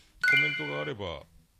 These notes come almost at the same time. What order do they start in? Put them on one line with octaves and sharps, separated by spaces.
F#6 C7 D7 F#7